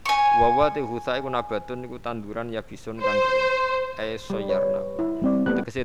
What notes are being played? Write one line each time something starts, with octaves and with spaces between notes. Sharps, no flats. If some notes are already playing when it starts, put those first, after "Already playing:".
G#5 C#6
C5
G3
B4 C#5
E4
G3 C4 D5
G3 A3 B3 F#6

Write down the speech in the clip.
Wawa te husa iku nabatun iku tanduran ya bisun kang kering. E soyarnahu. Tegese